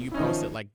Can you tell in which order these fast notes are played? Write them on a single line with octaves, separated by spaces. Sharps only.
E4 C#4 D#4 D#3 F3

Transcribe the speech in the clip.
Mm. you posted like